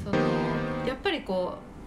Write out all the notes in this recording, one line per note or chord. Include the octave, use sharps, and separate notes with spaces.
D#3 A#3 B3 D#4 G4 C5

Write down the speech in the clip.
そのやっぱりこう